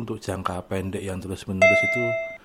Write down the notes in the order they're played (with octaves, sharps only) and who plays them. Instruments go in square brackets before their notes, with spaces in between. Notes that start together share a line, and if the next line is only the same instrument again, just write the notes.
[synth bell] E5 [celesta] C7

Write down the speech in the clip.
untuk jangka pendek yang terus menerus itu